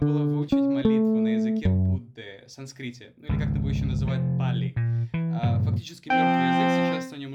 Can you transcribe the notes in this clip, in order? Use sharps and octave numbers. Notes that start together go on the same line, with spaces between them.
D3
C#4
A3
F#2
G#1 C#2 D#3
C3 F3
A#2
E3
G2 A#2 C#3 F3
F3 C4 G5